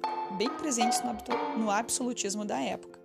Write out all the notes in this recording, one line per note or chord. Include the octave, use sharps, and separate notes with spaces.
A5
D#4
G4 F#5
C#4 D4 A#4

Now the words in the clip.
bem presentes no, no absolutismo da época.